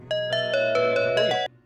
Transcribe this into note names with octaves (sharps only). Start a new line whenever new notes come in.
D#5
E5
C#5
B4
C#5
D#5
F#5